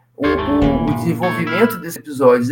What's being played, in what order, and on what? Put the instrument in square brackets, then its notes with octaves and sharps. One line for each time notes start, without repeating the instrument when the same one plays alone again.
[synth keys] G1 D#2 G4 [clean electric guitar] F4 C5 C#5
[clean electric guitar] G#2 A3
[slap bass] D#1 D2 A#3 [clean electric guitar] E3
[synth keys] G2 [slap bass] A#2
[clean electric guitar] G#2 A3 C#5
[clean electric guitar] E4 [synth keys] E6 F6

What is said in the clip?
o, o, o desenvolvimento desses episódios.